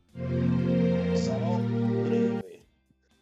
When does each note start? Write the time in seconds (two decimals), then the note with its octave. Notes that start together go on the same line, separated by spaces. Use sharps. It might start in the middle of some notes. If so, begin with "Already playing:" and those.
0.12 F2 C3 F3 A#3 C5
0.64 A#4
1.15 A#2 G3 A#3 A#4
1.66 G4